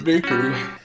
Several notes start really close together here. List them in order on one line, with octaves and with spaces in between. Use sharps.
C#4 F#4 G3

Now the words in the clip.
blir ju kul.